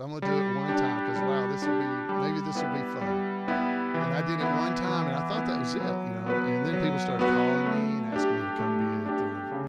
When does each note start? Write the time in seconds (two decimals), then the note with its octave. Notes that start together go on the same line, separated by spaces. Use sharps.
0.22 G3
0.69 D4 G4
1.16 G3
1.62 D4 G4
2.09 G3
2.55 B3 E4 B4
3.01 G3
3.48 B3 E4 B4
3.94 E3
4.40 B3 E4
4.87 E3
5.33 B3 E4
5.80 F#3
6.26 B3 F#4 B4
6.73 F#3
7.19 B3 F#4 B4
7.66 A3
8.12 D4 G4
8.59 A3
9.06 D4 G4
9.52 C#3